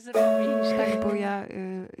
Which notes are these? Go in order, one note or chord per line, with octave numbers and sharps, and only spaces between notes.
A3 A4 C#5 E5